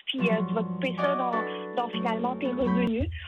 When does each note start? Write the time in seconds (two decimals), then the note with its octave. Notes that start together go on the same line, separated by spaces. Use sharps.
0.18 G2 F3 F#3
0.98 F#4 D5 D#5 F#5 G#5 D6
1.32 D4 E4 F#4 A4 B4
1.93 F#2 A3
2.42 A3 B3
2.65 F#3 A3 C#4 B5 G6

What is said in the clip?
puis euh, tu vas couper ça dans, dans finalement tes revenus.